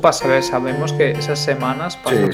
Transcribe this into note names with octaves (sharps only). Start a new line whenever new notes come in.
F3 A#4
D3
C4
C4
D3 G#4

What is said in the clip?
pasa, ¿ves? sabemos que esas semanas pasan muy